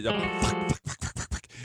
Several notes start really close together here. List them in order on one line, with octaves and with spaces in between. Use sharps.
G#3 G3 F3 F#4 A4